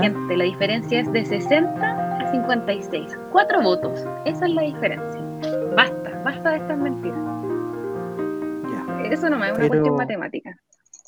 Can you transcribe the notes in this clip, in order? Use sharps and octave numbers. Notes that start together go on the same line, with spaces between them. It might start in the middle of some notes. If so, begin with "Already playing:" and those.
Already playing: C3 D#4
C4
C3
D#3
D#3
D#4
C3
F3 F4
G5
D#4
F5
F3
G5
F3 F5
G5
F3 F5
A#3
G3
A#3
A#3
A#3 D#5
F5
D#4 D#5
C3
F4
D#3
D#3
A#3
A#3
D#3
D#4 D#5
C5
F3 A#4
C5
D#4
F3
F3
F3
A#2 F4
A#3
D#4
A#2
G4
D#4 F4
A#3
G4
F3
D#4 G4
D#4
C4
F3
D#4
F3
C5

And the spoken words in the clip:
Gente, la diferencia es de 60 a 56. Cuatro votos. Esa es la diferencia. Basta, basta de estas mentiras. Ya. Eso no me es una Pero- cuestión matemática.